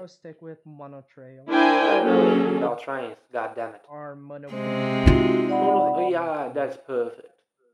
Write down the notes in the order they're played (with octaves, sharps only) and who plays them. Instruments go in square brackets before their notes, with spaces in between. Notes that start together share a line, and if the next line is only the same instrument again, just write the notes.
[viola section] D4 E4 A#4 C5 G5 G#5
F#3 A#3 C#4 G#4 A4
[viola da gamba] C3 G#3 C4 [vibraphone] C5
[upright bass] D#4 F4 [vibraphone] F#4
[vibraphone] D5 F#5 B5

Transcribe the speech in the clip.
I'll stick with monotrail I Don't know anything Or about trains. God damn it. or mono thingy. Mono. like oh, yeah, mono- that's perfect.